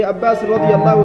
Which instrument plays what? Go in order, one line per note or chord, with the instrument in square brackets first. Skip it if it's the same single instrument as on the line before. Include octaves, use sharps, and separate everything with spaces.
[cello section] F#4 A4 D#5
[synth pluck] D#3 [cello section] E3 [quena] G5